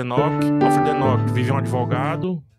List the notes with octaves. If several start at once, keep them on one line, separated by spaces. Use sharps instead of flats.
D3 A4
D4
B3 G4
D3
A2 A4
B3
E3
E4
D3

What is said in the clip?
Enoch. Alfred Enoch vive um advogado